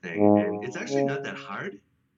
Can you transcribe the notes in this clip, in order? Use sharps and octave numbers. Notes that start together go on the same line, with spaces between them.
G#2
C#3